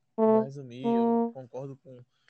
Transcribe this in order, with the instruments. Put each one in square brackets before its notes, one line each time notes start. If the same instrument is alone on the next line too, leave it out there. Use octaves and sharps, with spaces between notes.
[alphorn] A3
A#3